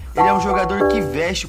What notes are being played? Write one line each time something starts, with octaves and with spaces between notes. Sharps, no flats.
B4 F#5 A5 C#6
B4 F#5 C#6
D4 G4 B4 D5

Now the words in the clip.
ele é um jogador que veste